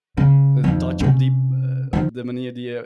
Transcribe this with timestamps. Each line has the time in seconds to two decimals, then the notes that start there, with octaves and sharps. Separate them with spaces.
0.17 C#3
0.64 F2 D#3
1.00 C3 C#4
1.93 D#3 F3